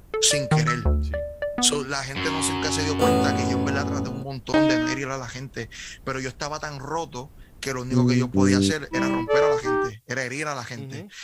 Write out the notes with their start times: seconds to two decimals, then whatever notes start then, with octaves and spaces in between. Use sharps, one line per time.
0.14 A4
0.31 D5
0.51 D#3
0.67 E6
0.85 D2
1.14 D5
1.42 D5
1.58 B3
2.16 F#2
3.00 A1 B3
4.54 D#4
7.91 B2
8.34 G2
8.92 G3 E4
9.29 A4 D5
9.64 D#4 G4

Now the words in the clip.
sin querer. Sí. la gente no nunca se dio cuenta que yo en verdad traté un montón de no herir a la gente, pero yo estaba tan roto que lo único que yo podía hacer era romper a la gente, era herir a la gente.